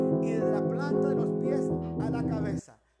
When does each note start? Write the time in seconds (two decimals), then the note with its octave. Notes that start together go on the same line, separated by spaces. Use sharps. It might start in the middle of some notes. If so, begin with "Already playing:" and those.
Already playing: E3 G#3 C4 F#4 C5
0.11 E3
0.38 G#3 C4 F#4 C5
0.64 E3
0.91 G#3 C4 F#4 C5
1.17 E3
1.44 G#3 C4 F#4 C5
1.70 E2
1.97 C3 D#3
2.23 E2